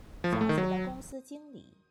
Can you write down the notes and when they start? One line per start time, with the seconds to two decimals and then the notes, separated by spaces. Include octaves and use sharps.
0.24 F3
0.32 A2
0.41 A3
0.49 D#3
0.58 F#3